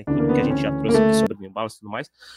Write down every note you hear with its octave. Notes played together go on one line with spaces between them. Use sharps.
D2 C#3 E3 D4
A#3
B3
C4
C#4
A#3
A3